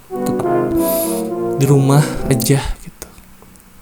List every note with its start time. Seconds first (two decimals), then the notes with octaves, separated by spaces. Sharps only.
0.12 D3 G3 B3 F#4
0.41 C3 D#3 G#3 F4
0.70 C#3 F#3 B3 E4
1.00 A2 F#3 A#3
1.29 A#2 F3 A#3 F4
1.58 A#2 F3 G#3 C4 F#4
1.88 C3 D#3 F#3 B3
2.17 A2 E3 A3 C4 G4